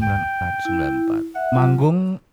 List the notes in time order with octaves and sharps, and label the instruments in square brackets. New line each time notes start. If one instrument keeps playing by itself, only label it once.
[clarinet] G5
[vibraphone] E4
[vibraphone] E5 [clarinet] F#5
[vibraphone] F#3 F4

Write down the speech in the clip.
94. 94. Manggung